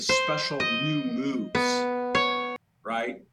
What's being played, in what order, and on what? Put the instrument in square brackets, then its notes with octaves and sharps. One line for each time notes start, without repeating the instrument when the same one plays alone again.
[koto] C5
D#5
B3
C#5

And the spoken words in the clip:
special new moves. Right.